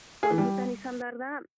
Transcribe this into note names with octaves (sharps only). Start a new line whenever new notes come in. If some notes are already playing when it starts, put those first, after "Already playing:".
G#4
E3
G3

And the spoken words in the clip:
kontutan izan behar da,